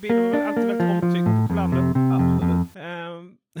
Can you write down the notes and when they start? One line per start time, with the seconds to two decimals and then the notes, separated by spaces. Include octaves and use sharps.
0.10 A#3
0.33 D4
0.57 A#3
0.80 F3
1.02 F3
1.26 A2
1.50 F2
1.72 C3
1.95 C3
2.19 F2
2.42 F2